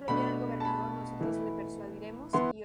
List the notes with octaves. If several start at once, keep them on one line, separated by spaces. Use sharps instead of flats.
B2 A3 D4 B5
A5
B5
E3 A3 E4
E3 B3 E4 C6